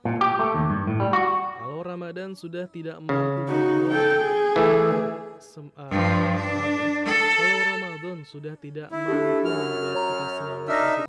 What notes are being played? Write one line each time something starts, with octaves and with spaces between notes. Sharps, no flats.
A#2
G4
A3
D#2
G2
A2
G3
F#4
C#3
D#4 F#4
A4 G5
G#4
E3 A3
G2 F3
D4
A4
E4
A3 D4 G4
F#2 F6
C#5 A#5
D4 D#4 E5 E6 F6 A#6